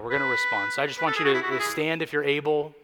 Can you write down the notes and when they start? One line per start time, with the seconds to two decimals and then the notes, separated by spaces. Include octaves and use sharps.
0.11 B4
0.99 B4
1.07 A4
1.16 G#4
1.25 F#4
1.34 E4
1.42 F#4
1.51 E4
1.60 G#4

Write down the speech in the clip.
We're going to respond. So I just want you to eh, stand if you're able.